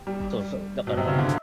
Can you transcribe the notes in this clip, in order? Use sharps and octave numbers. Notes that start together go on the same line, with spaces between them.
G3
B2
C3
C#3
D3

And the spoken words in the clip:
そうそう。だから、